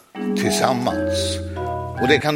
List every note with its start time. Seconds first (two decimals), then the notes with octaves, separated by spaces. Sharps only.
0.15 G3 A#3 B3 D4 E4 G#4
0.43 E5 F#5 G#5
0.87 F2 D#4 E4 C#5 G6 G#6
1.16 G4
1.56 B2 F#4 D#5 F5 B5
1.94 A2 D3 B3 G5 G6 G#6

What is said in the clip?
tillsammans. Och det kan